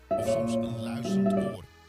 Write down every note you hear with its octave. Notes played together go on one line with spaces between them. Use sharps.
E5
D5
A#2 C#5
A#2
G3 E5
E5
D5